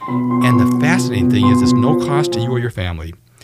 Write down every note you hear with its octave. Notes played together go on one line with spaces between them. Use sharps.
C6
B2 B5
B2 C6
C#6
B2 C6
B2
B2
B2
B2 C6
B2
F3
F3
A#2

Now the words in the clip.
And the fascinating thing is, it's no cost to you or your family.